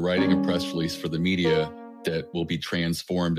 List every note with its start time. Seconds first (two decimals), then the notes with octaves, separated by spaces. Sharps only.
0.17 D#3 G3 C#4
1.44 A#3